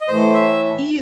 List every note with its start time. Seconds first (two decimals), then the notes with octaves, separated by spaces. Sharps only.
0.01 D#5
0.08 A2 E3 A3 C5
0.34 E5